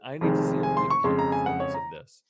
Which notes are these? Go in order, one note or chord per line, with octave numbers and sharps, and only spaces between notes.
F1 F2 D#3 G#3
G#5
C6
C#6
F2 C#3 G#3 C6
A#5
G#5
F#5
C#5
A#5